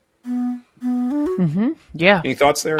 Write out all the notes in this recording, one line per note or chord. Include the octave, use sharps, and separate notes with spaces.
B3
B3
D4
F#4